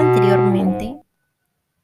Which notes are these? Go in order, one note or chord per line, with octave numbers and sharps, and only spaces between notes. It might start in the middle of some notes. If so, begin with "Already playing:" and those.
Already playing: B2
A#2
F#2
G#2